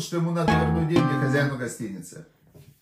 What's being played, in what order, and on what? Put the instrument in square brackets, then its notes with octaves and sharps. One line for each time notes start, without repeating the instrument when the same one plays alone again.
[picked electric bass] E2 A3 [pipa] D#3 F#4 G#5
[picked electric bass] C3 B3 D4 [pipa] C4 G4